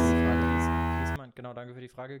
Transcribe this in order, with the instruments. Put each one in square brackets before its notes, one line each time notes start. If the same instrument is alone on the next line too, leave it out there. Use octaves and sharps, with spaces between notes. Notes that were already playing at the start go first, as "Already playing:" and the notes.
Already playing: [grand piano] E2 E3